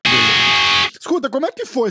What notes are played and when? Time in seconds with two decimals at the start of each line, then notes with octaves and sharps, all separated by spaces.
0.06 F#4 G#4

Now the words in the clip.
Beleza. Escuta, como é que foi?